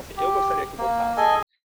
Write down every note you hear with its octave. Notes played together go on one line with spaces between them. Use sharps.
G4
A#3
G#4 A4 D#5 G#5